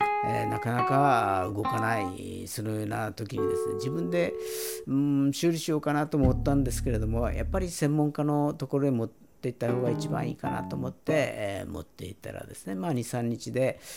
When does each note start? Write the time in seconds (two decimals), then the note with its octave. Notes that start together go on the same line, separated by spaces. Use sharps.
0.01 G#4
0.79 F#4
1.65 C4
3.37 F#4 A4
6.23 D1 B3
9.68 G3 C#4 F#4 G4
9.86 D#3 G#3 D4 G4 G#4
10.44 F#2 F#3 C#4 A5
11.08 B1 C#4 G#4 D#5 E5